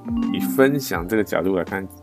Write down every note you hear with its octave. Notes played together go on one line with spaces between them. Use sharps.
A#3
C#4
G3
C4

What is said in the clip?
以分享这个角度来看